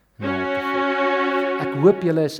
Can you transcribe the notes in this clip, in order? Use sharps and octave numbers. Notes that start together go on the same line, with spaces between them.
C#4 F#4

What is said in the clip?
na te volg. Ek hoop julle is